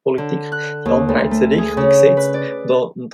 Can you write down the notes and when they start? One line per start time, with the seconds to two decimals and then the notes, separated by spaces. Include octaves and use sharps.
0.18 D3
0.52 F#6
0.85 D#2
1.09 D2
1.31 A3
1.58 G#4
1.77 C#3
2.17 B4
2.34 D5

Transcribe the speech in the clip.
Politik die Anreize richtig setzt, und, da, und